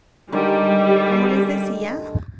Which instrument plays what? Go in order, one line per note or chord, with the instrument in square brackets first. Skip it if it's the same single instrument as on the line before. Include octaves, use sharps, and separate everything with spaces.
[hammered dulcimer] D3 D#3 G#3 [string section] G3